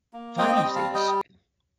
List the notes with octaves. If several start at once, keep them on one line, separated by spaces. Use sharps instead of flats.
A#3
C4 D#5 G5
D#5 G5
G3
F5 A5
G3
D#5 G5